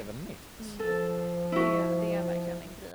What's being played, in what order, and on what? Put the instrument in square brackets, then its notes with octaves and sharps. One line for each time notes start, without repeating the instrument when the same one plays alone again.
[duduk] F3 [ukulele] A4
[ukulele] E4 F#4